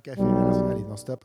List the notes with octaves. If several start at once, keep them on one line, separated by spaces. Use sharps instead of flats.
B1 G3